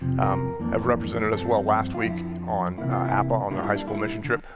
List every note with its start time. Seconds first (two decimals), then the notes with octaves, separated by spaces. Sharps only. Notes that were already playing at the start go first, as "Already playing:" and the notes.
Already playing: F2 C3 F3
0.23 A#4
0.60 F2 E3 A#3 D4
1.32 G2 F3 C4 A4
1.95 F4
2.05 F2 D3 F3 E4
2.78 C3 E3 A#3 E4
2.91 F4
3.05 E4
3.51 D3 G3 A#3 D4 E4
3.59 F4
3.63 E4
3.76 D4
3.88 E4
4.24 D3